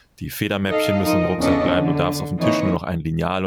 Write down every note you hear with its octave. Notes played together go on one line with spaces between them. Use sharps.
D#4 A4 D#5 F5
F3 D#4 A#4 D#5
E2 C#3 C#4 D4 A4 D#5
D3
E3 A#3 C4 D#4 C#5 D#5